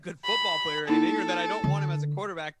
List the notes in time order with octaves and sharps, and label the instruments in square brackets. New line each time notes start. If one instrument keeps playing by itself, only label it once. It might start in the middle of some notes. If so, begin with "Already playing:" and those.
[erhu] B5
[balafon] A#3 D#4 E4 [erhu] A4
[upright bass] D3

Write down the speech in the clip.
good football player or anything, or that I don't want him as a quarterback.